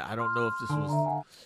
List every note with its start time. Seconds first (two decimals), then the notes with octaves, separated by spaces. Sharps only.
0.19 C6 F6
0.70 D3
0.89 E5 A#5
1.06 F5 F#5 G#5